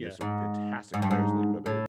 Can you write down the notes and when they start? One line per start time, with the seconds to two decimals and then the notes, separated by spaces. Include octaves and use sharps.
0.21 G#2
0.94 G#2
1.02 G2
1.11 G#2
1.66 A2